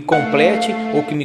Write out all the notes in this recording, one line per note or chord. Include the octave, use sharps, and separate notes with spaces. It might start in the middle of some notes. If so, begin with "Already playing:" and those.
A3 F5 F#5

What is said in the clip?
complete ou que me